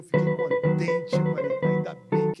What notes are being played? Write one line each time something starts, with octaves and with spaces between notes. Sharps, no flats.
D#2 D#3 F#3 B4
B4
B4
B4
D#2 D#3 F#3 B4
B4
D#2 D#3 F#3 C5
B4
C5
B4
C5
D#2 D#3 F#3 B4
D#3 F#3 A4